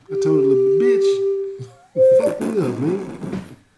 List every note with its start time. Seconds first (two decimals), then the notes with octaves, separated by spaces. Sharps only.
0.10 G4
1.97 C5
2.22 D5